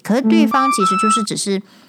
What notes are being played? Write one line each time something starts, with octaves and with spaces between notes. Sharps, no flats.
A3
D6
E6